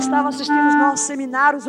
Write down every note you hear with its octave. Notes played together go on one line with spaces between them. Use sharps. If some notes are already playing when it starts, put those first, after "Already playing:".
Already playing: C4
D4